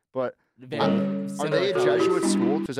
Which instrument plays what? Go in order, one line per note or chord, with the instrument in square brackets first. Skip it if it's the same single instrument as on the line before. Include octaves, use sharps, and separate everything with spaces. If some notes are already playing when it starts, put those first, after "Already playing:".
[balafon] D3 G3 C#4 A4 C#5
A4 C#5
F#4 A4
E4 G4
G3 B3 D4 E4
E4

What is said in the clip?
But Very- Cool. Are similar they a colors. Jesuit school? Because